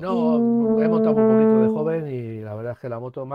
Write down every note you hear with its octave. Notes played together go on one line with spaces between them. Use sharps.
A#3
A3
A3